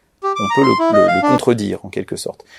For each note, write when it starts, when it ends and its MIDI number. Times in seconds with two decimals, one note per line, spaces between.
0.23 0.32 67
0.36 0.50 86
0.50 0.63 82
0.63 0.78 84
0.79 0.91 64
0.93 1.06 75
1.08 1.21 77
1.23 1.36 62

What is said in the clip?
on peut le, contredire en quelque sorte.